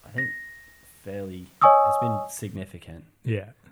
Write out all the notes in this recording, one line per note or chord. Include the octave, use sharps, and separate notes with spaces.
A#6
C#5 D#5 G#5 C#6 D#6 E6